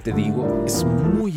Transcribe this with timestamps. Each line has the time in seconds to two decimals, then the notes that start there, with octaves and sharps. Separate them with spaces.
0.10 G2 D3 A3
0.41 A2 G3 D4 F4 A#4
0.73 E2 E3 A#3
1.03 F3 A3 E4 A4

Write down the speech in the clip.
te digo es muy